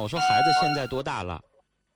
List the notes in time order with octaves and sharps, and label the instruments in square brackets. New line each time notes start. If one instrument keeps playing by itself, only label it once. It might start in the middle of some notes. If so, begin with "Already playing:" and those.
[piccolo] F#5 [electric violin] F6